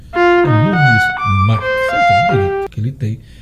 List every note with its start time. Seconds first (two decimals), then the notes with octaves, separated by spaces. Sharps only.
0.14 F4
0.47 D#4
0.76 F#5
1.20 D6
1.62 C5
1.92 F5
2.32 G4